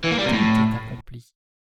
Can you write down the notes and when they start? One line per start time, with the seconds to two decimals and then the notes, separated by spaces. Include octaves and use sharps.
0.04 E3
0.11 A#3
0.19 G3
0.26 C3
0.33 A2